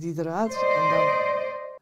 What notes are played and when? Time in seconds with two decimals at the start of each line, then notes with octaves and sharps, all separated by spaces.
0.51 C5 D5 D#5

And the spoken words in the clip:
die eruit en dan,